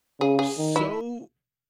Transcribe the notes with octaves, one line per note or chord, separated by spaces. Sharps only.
C#3 G#4
G#4
D#3
E4